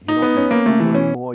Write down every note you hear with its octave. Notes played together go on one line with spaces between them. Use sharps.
D#4
B3
C#4
A#3
A3
E3
C#4